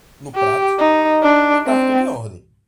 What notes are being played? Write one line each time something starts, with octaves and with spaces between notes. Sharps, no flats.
G4
D#4
D4
C4